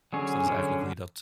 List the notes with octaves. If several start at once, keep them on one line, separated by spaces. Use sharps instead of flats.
D3 F#3 C#4 G#4
D3 F#3 C#4 G#4